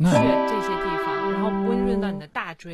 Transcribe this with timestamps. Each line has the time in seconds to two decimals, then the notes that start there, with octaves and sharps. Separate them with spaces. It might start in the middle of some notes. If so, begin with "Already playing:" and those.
0.12 C4 E4 G4 D5 D#5 A5
1.16 G3